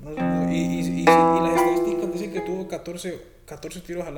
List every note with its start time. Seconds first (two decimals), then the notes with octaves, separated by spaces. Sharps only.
0.17 F2 C4
1.07 E3
1.55 F4 G5 B5
2.37 G#4